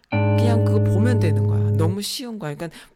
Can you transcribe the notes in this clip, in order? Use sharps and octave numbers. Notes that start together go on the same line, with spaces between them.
G#2 D4 G5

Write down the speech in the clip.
그냥 그거 보면 되는 거야 너무 쉬운 거야 그러니까